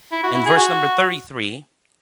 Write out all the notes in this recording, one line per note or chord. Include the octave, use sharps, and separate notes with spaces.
E4
F#4
E4
G#4
F#4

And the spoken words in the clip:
and verse number 33.